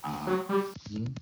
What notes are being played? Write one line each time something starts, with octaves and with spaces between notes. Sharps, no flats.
F#3
G3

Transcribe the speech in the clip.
A hmm.